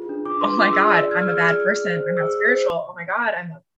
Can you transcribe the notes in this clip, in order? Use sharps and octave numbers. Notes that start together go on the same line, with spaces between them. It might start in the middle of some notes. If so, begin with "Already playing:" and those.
Already playing: F4 G#4 B4
D4
D4 D6
B4 C6
F4 D6
G#4 E6
D5
D5
G#6
G#4 F6
G#4
D5
G#4
C5
C5
G#4 E6
G#4
C5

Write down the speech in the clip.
oh my god i'm a bad person i'm not spiritual oh my god i'm a